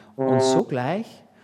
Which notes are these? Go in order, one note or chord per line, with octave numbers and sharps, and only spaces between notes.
C3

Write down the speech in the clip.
und sogleich